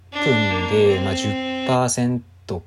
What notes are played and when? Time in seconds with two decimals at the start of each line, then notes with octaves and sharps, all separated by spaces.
0.13 D4
0.50 A#3
0.88 C4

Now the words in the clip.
分で、まあ10%